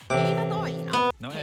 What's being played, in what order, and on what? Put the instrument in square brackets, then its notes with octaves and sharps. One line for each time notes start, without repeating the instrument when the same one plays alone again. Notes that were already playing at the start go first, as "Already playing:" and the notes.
[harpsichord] A1 D6 [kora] C3
[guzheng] B3